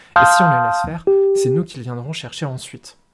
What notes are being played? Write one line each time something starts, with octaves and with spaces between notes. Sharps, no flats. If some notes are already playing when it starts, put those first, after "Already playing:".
F5 A5 C6 D#6 F6 G6
G4